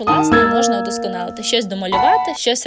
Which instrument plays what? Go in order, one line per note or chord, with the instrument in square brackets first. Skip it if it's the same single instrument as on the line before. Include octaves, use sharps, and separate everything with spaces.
[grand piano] D#3 A5 D#6
[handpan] A#3 A#4 [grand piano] E6 G#6 A6
[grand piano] F#5 A5 B5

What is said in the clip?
власний можна удосконалити, щось домалювати, щось